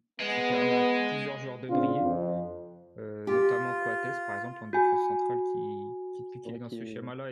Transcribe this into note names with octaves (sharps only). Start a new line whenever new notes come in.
G#3 B3
C#3 C4 D4 F4
F2
F4 G4
F#4 G#5